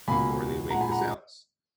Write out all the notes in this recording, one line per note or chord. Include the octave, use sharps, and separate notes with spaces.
C#2 B2 A#3 G#5 B5
A#2 G#3 F#5 A#5
G#5 B5
F#5 A#5